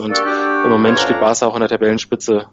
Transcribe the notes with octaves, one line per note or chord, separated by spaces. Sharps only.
A#3 D4 F#4 G4 A4
D4 F#4 G4
A3 B3 F4 C5 C#5
F2 C#4 D4 F5 A#5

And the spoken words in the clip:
Und im Moment steht Barca auch an der Tabellenspitze.